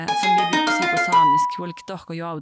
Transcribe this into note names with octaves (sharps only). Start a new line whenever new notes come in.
G#5
G#4
D#5
D#4
F5
F4
F5
B5